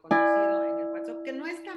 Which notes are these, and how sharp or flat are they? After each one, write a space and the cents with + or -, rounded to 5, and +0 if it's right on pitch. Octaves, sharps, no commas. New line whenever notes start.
E4 +10 D5 +30 G#5 -10